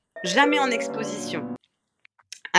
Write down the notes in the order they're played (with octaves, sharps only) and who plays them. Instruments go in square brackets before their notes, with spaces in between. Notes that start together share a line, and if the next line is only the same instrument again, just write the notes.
[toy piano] E5
D5
C#5
[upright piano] G3 [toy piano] B4
[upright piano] C#4
[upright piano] A#3 [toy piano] C#5
[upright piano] D3
[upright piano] F#3 [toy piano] D5
[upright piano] A#2
B3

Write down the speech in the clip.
jamais en exposition. Mmh.